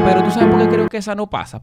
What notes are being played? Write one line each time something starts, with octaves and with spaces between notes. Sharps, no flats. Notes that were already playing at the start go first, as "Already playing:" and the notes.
Already playing: G#2 F3 A3 F#5 G#5
G#2 F3 A3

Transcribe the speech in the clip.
Pero tú sabes por qué creo que esa no pasa.